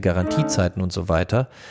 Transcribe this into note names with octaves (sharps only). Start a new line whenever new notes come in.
D3 A3 C#4 D#4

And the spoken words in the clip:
Garantiezeiten und so weiter